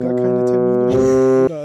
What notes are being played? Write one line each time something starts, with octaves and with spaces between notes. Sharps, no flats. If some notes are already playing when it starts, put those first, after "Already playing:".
Already playing: B2
C3